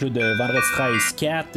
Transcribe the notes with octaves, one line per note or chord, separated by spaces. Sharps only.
F#6 G6 D7
C#6 D6 A#6 D#7
F6
B6 C7 F7